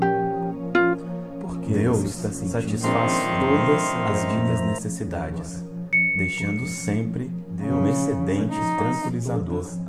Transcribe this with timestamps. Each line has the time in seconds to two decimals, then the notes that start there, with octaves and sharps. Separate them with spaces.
0.02 G4
0.75 F4
2.84 F2 G#2 D#3 D4 C5 E5 A#5 C6
5.93 C#7
7.61 C#3
8.52 D#4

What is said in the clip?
Porque Deus satisfaz todas as minhas necessidades, deixando sempre um excedente tranquilizador